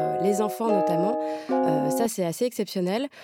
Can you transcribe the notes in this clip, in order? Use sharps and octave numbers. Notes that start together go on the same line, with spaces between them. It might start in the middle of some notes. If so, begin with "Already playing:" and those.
Already playing: F#4 C5 D#5 F#5
D#4 A#4 D#5 G#5
C4 F#4 C5 F5 G#5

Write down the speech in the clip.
euh, les enfants notamment. Euh, ça, c'est assez exceptionnel.